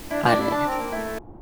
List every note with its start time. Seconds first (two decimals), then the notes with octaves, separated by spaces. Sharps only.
0.10 D4 E4
0.25 D4
0.31 D5
0.38 E4
0.51 D4 A5
0.65 C4
0.72 A#4
0.78 A#3
0.92 A3 E4